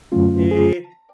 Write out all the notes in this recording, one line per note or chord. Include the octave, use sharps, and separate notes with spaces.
F#2 D3 F#3 A3 C#4 F4
G#4